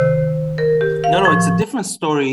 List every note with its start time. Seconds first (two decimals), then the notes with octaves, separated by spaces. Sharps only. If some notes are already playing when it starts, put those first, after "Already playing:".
Already playing: C3 D#3 C5
0.58 A#4
0.81 G4
1.04 F5
1.25 A2 F3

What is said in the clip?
No, no, it's a different story.